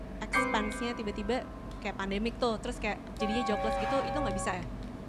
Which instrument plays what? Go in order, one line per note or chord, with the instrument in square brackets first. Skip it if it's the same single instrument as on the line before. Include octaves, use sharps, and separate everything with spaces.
[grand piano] C4 B4 D6 G6 C7 C#7
[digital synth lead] C#5 [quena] G5